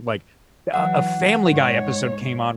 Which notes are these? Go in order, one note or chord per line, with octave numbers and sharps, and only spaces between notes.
E3 F#3 F#5
G#2 C#5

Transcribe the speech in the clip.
Like a a Family Guy episode came on.